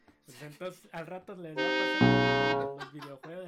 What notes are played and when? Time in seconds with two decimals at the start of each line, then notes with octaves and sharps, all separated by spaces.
1.57 C3 D#4
2.01 B1 C#3